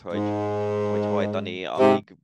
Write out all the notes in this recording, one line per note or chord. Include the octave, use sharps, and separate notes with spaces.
G#2 G#3
G#2 C3